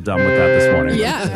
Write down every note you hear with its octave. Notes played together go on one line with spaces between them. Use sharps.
C3 C5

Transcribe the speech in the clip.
dumb with that this morning. Yeah,